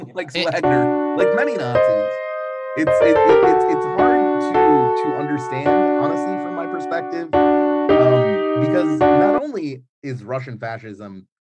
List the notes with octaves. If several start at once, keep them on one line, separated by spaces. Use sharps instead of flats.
D4 F#4
A#4 D5
C5 D#5
C5 D#5
A#4 D5
A4 C5
G4 A#4
F#4 A4
D4 F#4
F#4 A4
D4 F#4
D4 F#4
D#4 G4
D4 F#4